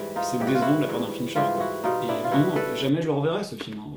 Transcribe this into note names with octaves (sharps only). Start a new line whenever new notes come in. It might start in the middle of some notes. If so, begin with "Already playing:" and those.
Already playing: G#2 E3 G3
D#4 F4
G#2 E3 G3 G4
F#4
F4
E4 F#4
G#2 E3 G3
G#2 E3 G3 F4 G4
E4 F#4
B2 G3 D#4 F4
D4 E4
F4
B2 G3 E4 F#4
A4 B4